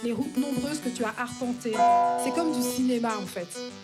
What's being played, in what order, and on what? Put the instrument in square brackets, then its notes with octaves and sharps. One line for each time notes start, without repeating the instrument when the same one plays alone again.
[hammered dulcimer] B2 F5 B5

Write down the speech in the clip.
les routes nombreuses que tu as arpentées. C'est comme du cinéma en fait.